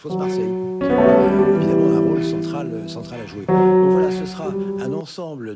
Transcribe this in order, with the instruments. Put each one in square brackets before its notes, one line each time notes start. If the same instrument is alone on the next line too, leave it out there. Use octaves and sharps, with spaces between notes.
[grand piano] F#3
C#4
B3
A3
G3
G3
G3
E3
F#3
G3